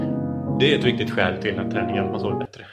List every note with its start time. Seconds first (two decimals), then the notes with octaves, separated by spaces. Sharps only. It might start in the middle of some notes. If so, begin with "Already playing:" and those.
Already playing: F#2 C#3 E3 G#3 B3 C4 D#4
0.10 F#2
0.46 C#3 E3 G#3 B3
0.83 A#2
1.20 G3 A#3
1.56 A#2 E4
1.75 F4
1.87 F4
1.92 G3 A#3 F#4
2.11 G4
2.29 B2 G#4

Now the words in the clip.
Det är ett viktigt skäl till att träning gör att man sover bättre.